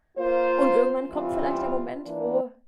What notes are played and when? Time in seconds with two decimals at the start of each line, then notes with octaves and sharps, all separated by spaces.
0.17 A#3 F4 C5
1.11 E3 G3 C4 F4
2.05 E3 A#3 D4